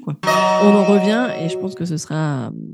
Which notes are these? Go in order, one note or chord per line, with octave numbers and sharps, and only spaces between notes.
F#3 D#5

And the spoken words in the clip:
quoi. On en revient, et je pense que ce sera